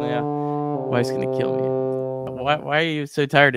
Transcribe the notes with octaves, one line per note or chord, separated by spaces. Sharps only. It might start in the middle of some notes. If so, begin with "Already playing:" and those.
Already playing: D3
C3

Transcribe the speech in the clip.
Yeah, wife's gonna kill me. Why? Why are you so tired?